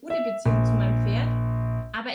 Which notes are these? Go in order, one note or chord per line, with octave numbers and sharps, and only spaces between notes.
E5
A#1